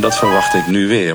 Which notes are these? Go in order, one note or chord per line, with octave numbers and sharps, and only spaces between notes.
D5
G5
D#5
B5
G#5